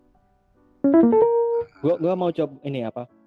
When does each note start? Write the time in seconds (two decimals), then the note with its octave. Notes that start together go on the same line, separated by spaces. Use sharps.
0.84 C#4
0.94 E4
1.03 A#3
1.12 A4
1.22 A#4